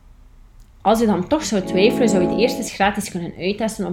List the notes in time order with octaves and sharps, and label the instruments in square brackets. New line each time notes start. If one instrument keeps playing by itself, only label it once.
[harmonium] E3 F#3 A3 C#4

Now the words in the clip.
Als je dan toch zou twijfelen, zou je het eerst eens gratis kunnen uittesten op